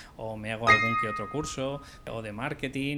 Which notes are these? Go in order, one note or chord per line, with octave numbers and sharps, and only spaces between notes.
D#6 A#6 C7 D#7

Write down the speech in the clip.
o me hago algún que otro curso o de marketing